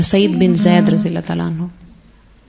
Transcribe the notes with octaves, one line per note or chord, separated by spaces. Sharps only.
D#4
B3
A#3
G#3